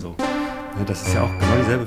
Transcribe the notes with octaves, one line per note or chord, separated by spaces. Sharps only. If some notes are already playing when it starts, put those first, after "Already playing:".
C4 D4
F#2 D7
F2 C#4 D5